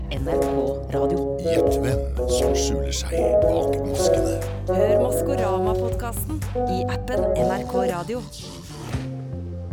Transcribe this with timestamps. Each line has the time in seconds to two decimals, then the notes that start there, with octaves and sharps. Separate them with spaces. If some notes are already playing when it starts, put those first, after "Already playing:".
0.26 E3
0.32 C#3
0.94 C#3
1.44 E3
1.57 C#3
2.19 B2
2.30 B2
2.39 C#3
3.12 E3
3.19 B3
3.22 G#3
3.33 G#3
3.43 E3
3.59 C#3
3.99 F#3
4.05 E3
4.69 F#3
4.79 G#3
4.89 C#3
5.00 B2
5.14 E3
5.30 F#3
6.55 B3
7.13 G#3
7.17 F#3
7.28 G#3
7.39 B3
7.74 B3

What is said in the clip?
NRK Radio. Gjett hvem som skjuler seg bak maskene. Hør Maskorama-podkasten i appen NRK Radio.